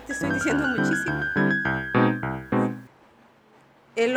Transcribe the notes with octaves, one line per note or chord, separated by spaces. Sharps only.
G#6
G2 E3
G6
F6
D2 F#6
F#6
D3 G3 C4 E4 G6
G#6
D2 G6
G6
D3 G3 C4 E4 G#6
G#6
C2 G6
B2 G#3 C4 D#4
C2
B2 G#3 C4 D#4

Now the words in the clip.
te estoy diciendo muchísimo el